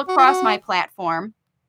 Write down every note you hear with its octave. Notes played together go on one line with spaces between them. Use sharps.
F#4
F4
F#4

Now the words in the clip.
across my platform